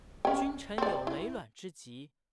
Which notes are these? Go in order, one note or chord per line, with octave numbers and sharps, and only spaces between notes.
C#4 G5
C4 D5
E4